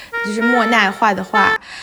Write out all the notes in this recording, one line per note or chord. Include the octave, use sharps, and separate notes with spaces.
A#4
A#4
A4
A4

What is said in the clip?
就是莫奈画的画，